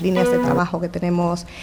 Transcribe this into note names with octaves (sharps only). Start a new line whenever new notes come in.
B3 B4
C#3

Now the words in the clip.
líneas de trabajo que tenemos